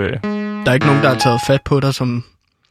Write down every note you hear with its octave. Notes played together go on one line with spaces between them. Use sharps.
G#3
A2
G#5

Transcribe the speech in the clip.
Øh, Der er ikke nogen, der har taget fat på dig, som